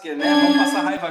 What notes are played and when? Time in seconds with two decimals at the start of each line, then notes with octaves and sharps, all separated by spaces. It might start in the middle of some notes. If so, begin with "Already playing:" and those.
0.22 C#4 D4 G#6